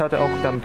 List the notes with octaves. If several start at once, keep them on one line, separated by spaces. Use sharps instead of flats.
F2 C#3 F3 F#4